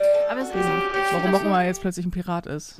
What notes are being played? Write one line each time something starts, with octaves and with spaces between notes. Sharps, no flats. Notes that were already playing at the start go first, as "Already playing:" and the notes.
Already playing: G3
A4
F#4
G4
C#4
C#4 G4
A3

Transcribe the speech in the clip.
aber es ist Ding. auch. Ich Warum auch so, immer jetzt plötzlich ein Pirat ist.